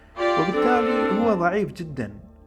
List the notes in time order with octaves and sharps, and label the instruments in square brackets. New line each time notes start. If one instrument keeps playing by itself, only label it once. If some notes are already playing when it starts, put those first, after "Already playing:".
[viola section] F4 G4 D5
[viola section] C4 D4 [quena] A4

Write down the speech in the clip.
وبالتالي هو ضعيف جدا.